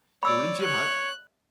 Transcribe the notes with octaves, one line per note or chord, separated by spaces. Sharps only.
C#5 D5 B5 E6
C#5 F#6